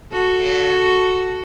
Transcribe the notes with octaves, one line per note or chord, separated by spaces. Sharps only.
F#4 A4